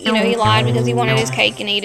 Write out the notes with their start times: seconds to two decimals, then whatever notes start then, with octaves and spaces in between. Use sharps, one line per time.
0.06 A3
0.20 G3
0.45 A2
0.57 B2
1.08 C3